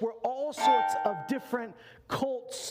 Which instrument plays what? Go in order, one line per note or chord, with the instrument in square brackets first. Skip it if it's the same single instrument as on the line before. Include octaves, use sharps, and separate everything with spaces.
[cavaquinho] D#4 A#4 G5 A5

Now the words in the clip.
where all sorts of different cults